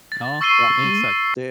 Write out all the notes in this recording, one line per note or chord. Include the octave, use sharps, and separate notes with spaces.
A6
C#6 E6 A6 C7 D#7 G7